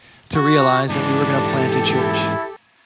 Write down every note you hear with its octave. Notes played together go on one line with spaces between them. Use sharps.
F#4
G#2 E3 D4
G4 A4
E4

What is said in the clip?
to realize that we were going to plant a church.